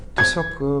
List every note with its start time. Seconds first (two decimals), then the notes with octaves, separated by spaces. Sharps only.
0.18 G#6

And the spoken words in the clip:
Tiesiog,